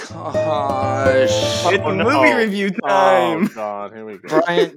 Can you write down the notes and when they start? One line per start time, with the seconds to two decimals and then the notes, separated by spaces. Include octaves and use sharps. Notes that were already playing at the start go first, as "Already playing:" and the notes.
0.10 A2
0.34 A2 D#5
0.58 A2
0.69 D5
0.82 A2
1.06 A2 C5
1.29 A2
1.42 D5
1.54 A2
1.78 A2
2.02 A2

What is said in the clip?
gosh. it's Oh, movie no. review Oh time. God, here we go. Brian,